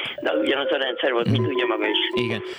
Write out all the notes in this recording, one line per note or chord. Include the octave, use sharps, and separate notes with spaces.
D5
C#5
C5
B4
C5
A#4
B4
B4
A#4
F#4
F#4
F4
D#4
E4
F#4
G#4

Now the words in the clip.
de ugyanaz a rendszer volt, mm. tudja maga is. Igen.